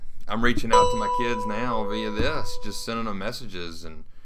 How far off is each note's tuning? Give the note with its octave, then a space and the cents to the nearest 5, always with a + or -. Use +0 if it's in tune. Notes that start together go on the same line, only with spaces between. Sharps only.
B4 +0 B5 +0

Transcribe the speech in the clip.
I'm reaching out to my kids now via this, just sending them messages and